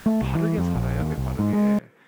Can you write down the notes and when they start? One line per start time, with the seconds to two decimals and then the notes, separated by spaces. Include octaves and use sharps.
0.06 A3
0.21 C2
0.35 E3
0.57 F2
0.75 A#1
1.01 D#2
1.18 C2
1.39 G#2
1.53 G#3